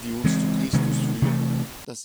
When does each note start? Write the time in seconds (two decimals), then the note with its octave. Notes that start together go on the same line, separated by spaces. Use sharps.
0.24 C#3 E3 G#3 C4
0.73 C3 D#3 G#3 B3
1.22 C3 E3 A3